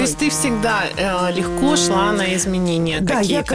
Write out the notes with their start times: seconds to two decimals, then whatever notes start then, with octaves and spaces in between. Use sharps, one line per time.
0.15 D#3
1.12 F3